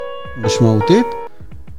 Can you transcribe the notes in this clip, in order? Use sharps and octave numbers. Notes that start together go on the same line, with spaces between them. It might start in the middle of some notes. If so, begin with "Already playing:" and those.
Already playing: B4 C#5
A4 B4
A#4